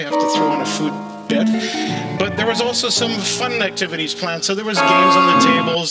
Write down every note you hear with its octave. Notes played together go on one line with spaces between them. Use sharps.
D#4 B4 D5 A#5 C#6
G#2 D#3 E4 F4 C6
F4 F5
A3
F#4 A4 F5
D#4 F#5
A#2 D3 F3 F#3 D4
F#2 D5
A3 A#3 C#5 G#5 A#5
A#1
F3 C#4 C#5 E5 F5 A5 D#6
A2 C3 A#3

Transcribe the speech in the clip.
have to throw in a food bit. But there was also some fun activities planned. So there was games on the tables.